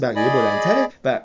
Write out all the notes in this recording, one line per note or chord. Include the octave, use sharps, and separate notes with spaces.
G#4 D5 D#5 B5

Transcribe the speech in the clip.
بقیه بلندتره و